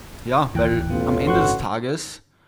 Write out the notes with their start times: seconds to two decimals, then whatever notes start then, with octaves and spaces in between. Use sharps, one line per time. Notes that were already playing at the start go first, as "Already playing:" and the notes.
0.55 D1 G#1 D#2 E3 G5 F#6
0.90 A1 B2 B3 F4
1.27 G1 D3 F#4 C6 C#6 F#6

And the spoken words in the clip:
ja, weil am Ende des Tages